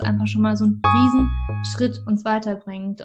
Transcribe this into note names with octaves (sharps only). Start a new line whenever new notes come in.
G#2
G2 G#5 C#6 D#6
B1
G#2